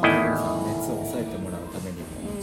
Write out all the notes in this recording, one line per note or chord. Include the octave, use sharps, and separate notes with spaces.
E2 A2 D#3 E4 D#5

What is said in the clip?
ちょっとスタベルさんに熱を抑えてもらうためにも、うん。